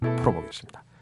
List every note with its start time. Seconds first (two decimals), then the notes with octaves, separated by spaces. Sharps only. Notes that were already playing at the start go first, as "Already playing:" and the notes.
0.02 B2 E3 A3 E4 A4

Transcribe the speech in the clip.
풀어보겠습니다.